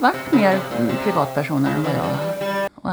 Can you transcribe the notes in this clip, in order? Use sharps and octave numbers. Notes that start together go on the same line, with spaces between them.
C3
C#3
C3
A#2
C3
C#3
E3
G3
G3
G3